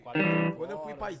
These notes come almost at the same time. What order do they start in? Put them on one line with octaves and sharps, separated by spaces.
D#3 G3 E3